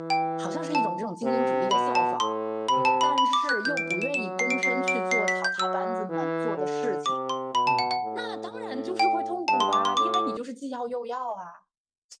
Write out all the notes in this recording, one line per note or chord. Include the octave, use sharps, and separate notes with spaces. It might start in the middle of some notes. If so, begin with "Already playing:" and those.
Already playing: E3
G5
A5
C3
B2 B5
A5
A2 C6
C3 B5
A5
B5
B5
D6
F#6
E3 G6
D7
D7
E7
F#3 E7
C7
D7
F#3 C7
D7
C7
B6
G6
F#3 E6
E3
D3
C3 D6
C6
B2 B5
A5
F#5
F#5
A2
A2
G5
G2 A5
C6
D6
C6
A2 D6
D6